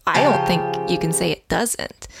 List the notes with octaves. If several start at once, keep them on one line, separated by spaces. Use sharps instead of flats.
C#3 F3 G4 A#5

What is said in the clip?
I don't think you can say it doesn't.